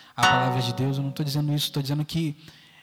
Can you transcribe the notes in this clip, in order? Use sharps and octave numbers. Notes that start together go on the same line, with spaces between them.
F#3 B3 F#4 A4 A#5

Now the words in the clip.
a palavra de Deus. Eu não estou dizendo isso. Estou dizendo que